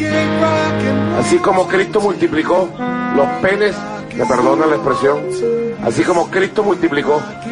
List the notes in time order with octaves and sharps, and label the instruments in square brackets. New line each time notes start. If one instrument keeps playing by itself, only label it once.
[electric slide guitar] G#3 F4 C5 [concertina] D#4 G#4 A#4
[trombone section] B3
[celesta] A5
E4
C#6
C5
F#4
A#4